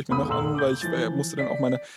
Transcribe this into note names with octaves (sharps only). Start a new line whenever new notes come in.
F1 C#2 B3 B5 D#6
F1 A#2 A#5 C6 E6 F#7
D6 G6
E3 F3 A6
D5 B6